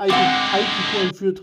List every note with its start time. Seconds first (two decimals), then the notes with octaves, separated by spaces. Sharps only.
0.10 D3 G#3 C4 F#5 D6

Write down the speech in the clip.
Aikiko entführt